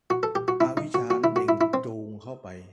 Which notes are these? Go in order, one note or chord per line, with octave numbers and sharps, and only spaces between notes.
F#4
A4
G4
F#4
E4
D#4
F#4
F#4
E4
F#4
E4
E4
C4